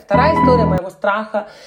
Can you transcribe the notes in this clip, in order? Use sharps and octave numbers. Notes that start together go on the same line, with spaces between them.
E1 B5
E2
B5
E1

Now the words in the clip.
Вторая история моего страха–